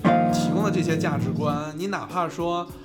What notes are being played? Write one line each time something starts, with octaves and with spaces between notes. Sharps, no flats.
G2 A#2 D#3 F3 D#4 F5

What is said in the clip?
提供的这些价值观，你哪怕说。